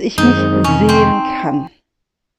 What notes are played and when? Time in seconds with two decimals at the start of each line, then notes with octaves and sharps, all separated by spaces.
0.18 F#2 D#3 G#3 C4 D#4
0.64 F2 C3 D#3 C#4
0.89 C4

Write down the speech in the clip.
ich mich sehen kann.